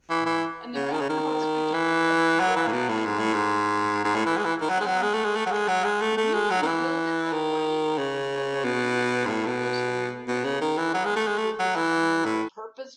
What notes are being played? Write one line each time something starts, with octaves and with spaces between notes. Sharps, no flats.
E3
E3
C#3
D#3
C#3
D#3
E3
F#3
E3
A2
B2
A2
G#2
A2
G#2
G#2
A2
E3
G#3
E3
D#3
F#3
G#3
F#3
G#3
A3
G#3
A3
F#3
G#3
F#3
G#3
A3
A3
G#3
F#3
D#3
E3
D#3
C#3
B2
G#2
A2
B2
B2
C#3
D#3
E3
F#3
G#3
A3
G#3
A3
F#3
E3
A2